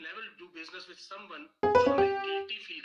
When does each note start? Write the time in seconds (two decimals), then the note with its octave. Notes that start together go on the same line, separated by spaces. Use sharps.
1.63 G#4
1.75 B4
1.86 C#4
1.98 G4